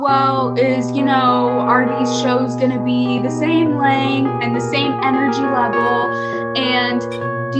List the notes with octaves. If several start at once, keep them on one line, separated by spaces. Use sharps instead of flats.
B2 G4
B2
B2
B2
B2 G#4
G#4
B2
A#4
B2 G#4
B2
B2
B2
B2 G4
D#4
B2
E4
A#2 B4
G#4
A#2
G4
A#2 G#4
A#2 A#4
A#2 G#4
G4
A#2 G#4
A#4
A#2 C#5
A#2 C#5
A#2
A#2
A#2 B4
A#2
B2 C#5